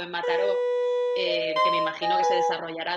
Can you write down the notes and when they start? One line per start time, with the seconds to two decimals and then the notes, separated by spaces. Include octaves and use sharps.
0.23 B4
1.27 D#5
1.56 C6
2.02 D#5 G#5
2.22 B4